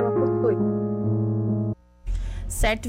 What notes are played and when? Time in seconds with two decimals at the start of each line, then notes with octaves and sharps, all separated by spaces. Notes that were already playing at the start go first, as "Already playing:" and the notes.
Already playing: A2 G#3 G#4 D5
0.15 A2 F4
0.59 G#3
1.04 A2
1.48 G#3